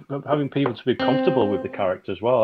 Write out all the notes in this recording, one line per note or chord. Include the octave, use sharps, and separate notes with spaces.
C4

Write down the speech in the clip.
having people to be comfortable with the character as well.